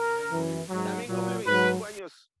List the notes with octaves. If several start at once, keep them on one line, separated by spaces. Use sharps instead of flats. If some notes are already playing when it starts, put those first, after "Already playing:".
Already playing: A#4
F#2 E3
G#2 F#3
A#2 F#3
G#2 F#3 B4